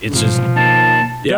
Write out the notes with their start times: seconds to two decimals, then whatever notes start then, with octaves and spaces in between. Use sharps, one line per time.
0.13 C2 G#2 B2 F3
0.56 A#3 D#4 A5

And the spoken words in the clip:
It's mm. just Yeah.